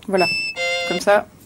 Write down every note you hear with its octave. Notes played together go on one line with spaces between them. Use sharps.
E7
C5 F5